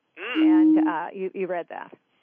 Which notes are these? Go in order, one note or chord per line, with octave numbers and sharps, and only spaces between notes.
D#4